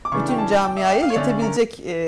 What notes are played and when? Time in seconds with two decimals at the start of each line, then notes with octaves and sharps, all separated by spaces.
0.05 D6
0.12 C#3 E3 A3 D4 C#6
0.28 G5
0.38 A5
0.64 G5
0.77 E5
0.90 G5
1.02 F5
1.10 C#5
1.16 D3 A3 C#4 D5
1.42 A#4